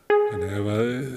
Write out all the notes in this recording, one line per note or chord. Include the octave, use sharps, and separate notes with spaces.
G#4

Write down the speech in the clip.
Þannig ef að